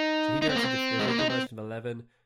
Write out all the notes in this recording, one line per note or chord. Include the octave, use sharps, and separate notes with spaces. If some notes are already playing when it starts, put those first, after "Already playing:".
Already playing: D#4
D#4
C4
A#3
C4
G#3
A#3
D#4
C4